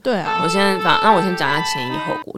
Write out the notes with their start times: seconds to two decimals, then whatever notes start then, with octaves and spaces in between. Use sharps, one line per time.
0.25 A4
0.77 A4
1.09 G4
1.45 A5 B5
1.89 D#4